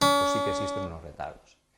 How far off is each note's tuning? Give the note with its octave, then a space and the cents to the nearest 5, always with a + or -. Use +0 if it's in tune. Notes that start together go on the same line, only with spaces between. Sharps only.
C#4 +40